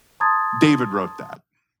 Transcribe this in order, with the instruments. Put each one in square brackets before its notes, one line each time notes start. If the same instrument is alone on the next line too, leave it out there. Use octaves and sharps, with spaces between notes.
[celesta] A5 A#5 C6 D#6 G#6 A6